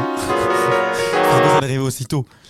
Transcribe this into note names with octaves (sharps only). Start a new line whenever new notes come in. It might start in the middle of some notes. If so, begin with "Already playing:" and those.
Already playing: C#4 D#4 F4 F#4
A#2 F#3 B3 F4 G#4
F#4 A#4
A#4 C#5
A#4 C#5
D#3 F#3 A#3 G#4 B4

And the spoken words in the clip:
hein. je pensais pas que ça allait arriver aussitôt.